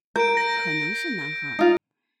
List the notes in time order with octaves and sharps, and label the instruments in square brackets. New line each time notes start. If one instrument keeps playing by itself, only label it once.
[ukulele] A#4 [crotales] G6 D7
[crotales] A#6
[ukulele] D#4 F4